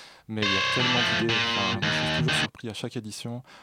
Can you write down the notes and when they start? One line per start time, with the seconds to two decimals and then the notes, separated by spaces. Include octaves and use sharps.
0.43 C5 C#5
0.80 E3 D4
0.96 F3 A3
1.29 A#2
1.83 D#2
2.29 D2 D#3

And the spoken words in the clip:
Mais il y a tellement d'idées. Enfin, moi, je suis toujours surpris à chaque édition